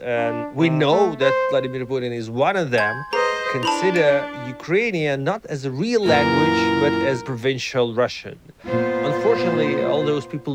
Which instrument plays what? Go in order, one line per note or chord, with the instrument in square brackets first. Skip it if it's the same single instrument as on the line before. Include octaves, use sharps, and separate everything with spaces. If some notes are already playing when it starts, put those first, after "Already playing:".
[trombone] D4
C3
A3
C5
[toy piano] G#5 C6 [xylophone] G6 G#6
[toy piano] G#4 B4 [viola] C5 D#5 [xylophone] A#5
[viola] D4 [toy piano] E4 [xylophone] A5 B5 F7
[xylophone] D7
[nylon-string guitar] F#2 A#2 E3 [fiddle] A#4
[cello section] A#2 B3 F4 C5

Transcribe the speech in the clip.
and we know that Vladimir Putin is one of them, consider Ukrainian not as a real language, but as provincial Russian. Unfortunately, all those people